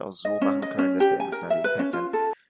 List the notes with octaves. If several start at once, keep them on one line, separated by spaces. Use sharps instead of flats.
D#5
C#4
D#5
C#4
G4
G#5
A#4
E5
B4
C#4
F4
A4